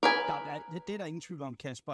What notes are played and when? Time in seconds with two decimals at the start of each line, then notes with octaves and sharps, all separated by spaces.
0.03 A#4 B4 G#5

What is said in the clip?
Der, det, det er der ingen tvivl om, Kasper.